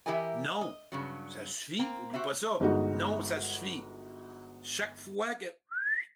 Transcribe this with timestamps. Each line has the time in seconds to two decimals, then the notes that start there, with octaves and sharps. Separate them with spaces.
0.06 E3 E4 G4 A#4 D#5 G#5
0.61 D#5
0.92 G2 C#3 F#3
1.79 A#3 C4 A#5
2.14 F#4 G4 C5 E5
2.60 G1 G#3 D#4 F#4